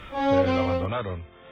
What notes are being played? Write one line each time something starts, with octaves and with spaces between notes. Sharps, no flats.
C#4
C4